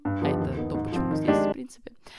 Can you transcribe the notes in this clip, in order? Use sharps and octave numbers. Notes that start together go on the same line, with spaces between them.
G2
F3 B3 D#4 G4
D#2
D#3 B3
G#2
F3 C4
D#3
G#3 D4 G4